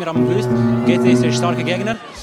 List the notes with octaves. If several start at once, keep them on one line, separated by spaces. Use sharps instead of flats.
B2
A#2
B2
B2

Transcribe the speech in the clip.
Wir haben gewusst, GT ist ein starker Gegner,